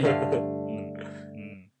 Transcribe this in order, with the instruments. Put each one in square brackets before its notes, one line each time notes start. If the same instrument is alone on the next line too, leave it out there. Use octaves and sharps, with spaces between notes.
[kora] G2 D3 A3 F5